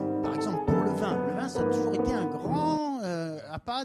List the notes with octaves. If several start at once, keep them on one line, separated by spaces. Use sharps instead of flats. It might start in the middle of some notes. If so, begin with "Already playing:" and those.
Already playing: G#2 D#3 G3 C4
A4
A4
G#4
F#2 D3 G3 B3 A4
B3 B4
G#2 F3 A#3 B3 B4
B3 B4
E2 C3 D#3 G#3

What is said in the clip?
Par exemple, pour le vin, le vin, ça a toujours été un grand euh, appât